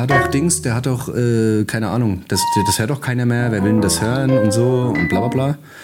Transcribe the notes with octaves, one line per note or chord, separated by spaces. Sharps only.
E2 D#3 F4 F#4 C#5 F5
A#5
C#2
B3
E2
A5
D#3
C5
C4
F#4
A#1
B6
A#3
F#2